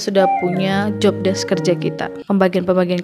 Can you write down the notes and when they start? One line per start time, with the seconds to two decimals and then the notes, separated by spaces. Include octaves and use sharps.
0.18 C#4 G5
0.36 F5
0.45 D#3
0.54 C5
0.72 G#2 A#4
0.99 G#2
1.26 C#4
1.53 D#3
1.80 C#4 A#4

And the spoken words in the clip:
sudah punya job desk kerja kita pembagian-pembagian